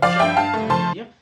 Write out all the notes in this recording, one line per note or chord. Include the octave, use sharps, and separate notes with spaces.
F3 D5 F5
G2 E5 G5
G2 F5 A5
A3
F3 A5 C6